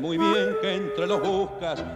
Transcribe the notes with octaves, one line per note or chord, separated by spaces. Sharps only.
E4
B4
A4
G#4